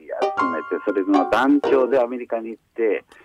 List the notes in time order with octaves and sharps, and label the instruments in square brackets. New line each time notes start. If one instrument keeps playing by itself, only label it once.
[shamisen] G4 D#5
[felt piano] C6 C#6 F6
[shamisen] F#4 G4
[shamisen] G3 D#4 B4 [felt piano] F4 A#4